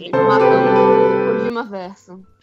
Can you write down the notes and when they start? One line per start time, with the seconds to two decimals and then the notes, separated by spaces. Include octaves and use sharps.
0.13 C3 A4 C5
0.40 G4 B4
0.53 G3
0.66 A4
0.76 B4